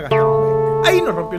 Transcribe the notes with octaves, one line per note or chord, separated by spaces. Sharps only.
C#3 A3 A4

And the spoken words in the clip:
gastar un 20. Ahí nos rompió